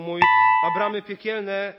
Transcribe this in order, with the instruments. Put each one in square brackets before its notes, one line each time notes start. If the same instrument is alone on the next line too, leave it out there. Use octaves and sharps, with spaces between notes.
[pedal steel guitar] A5 B5